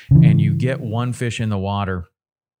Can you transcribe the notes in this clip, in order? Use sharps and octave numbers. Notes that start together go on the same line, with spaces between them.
C#3 E3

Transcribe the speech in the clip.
and you get one fish in the water